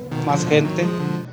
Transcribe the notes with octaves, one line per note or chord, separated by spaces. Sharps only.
B2 D#3
D3 F3
B2
A#2 D3
D#3 F#3
F3 G#3
D3 F3